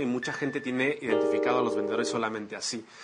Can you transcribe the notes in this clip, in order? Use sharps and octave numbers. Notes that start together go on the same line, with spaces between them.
A6
D#4 G4 G#4 A#4 D5